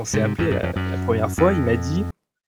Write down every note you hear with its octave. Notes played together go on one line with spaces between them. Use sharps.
G#2 C3
F2 G#2
F#2
F2
F#2
F2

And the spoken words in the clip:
on s'est appelé la, la première fois, il m'a dit